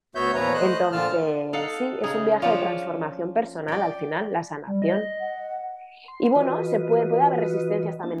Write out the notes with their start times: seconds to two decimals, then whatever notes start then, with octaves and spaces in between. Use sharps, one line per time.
0.15 D2 B3 F#4 C#5 E5 G6
0.34 E2 A#2 F3 B4 C#5 A#5
0.54 A3 C5 D#5 F#6
0.92 A#2 D3 F3 F4 A5 F6
1.53 D#4 A4 F5 F#5
2.03 C#3 D#4 G#4
2.42 F3 C#4 D4 F4
3.68 D5 G5
4.67 G3
4.82 D#5
5.20 F#5
6.08 C6
6.36 E3 F4 F#4 B4 D#5
8.03 A#3 D4 A5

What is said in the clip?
Entonces, sí, es un viaje de transformación personal al final, la sanación. Y bueno, se puede, puede haber resistencias también